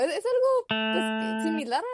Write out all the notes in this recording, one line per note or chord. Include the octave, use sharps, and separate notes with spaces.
A3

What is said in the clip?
es, es algo, pues, similar